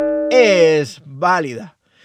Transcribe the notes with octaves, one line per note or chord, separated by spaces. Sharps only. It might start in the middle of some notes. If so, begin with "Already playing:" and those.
Already playing: D#4 A4 D5